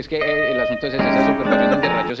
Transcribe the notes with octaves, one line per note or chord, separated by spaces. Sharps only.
D#5
G#3 C#4 D#4 E4 G4
G#3 C4 D4
F3 A4 G#5 A#5